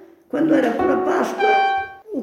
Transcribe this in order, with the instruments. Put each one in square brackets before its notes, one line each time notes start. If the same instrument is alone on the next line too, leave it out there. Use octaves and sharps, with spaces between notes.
[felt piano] F#4
[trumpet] G5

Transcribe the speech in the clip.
quando era para a Páscoa, o